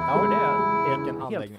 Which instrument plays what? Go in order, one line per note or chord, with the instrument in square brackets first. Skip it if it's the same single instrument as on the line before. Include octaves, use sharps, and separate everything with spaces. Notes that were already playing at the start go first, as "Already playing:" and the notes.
Already playing: [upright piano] E2 [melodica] E4
[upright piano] G#3
G#3